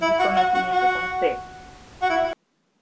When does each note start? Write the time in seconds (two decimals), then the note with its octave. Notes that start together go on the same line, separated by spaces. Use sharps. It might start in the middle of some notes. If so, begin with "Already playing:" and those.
0.02 E4
0.19 F#4
0.37 F#4
0.54 F#4
0.71 F#4
2.02 F#4
2.10 E4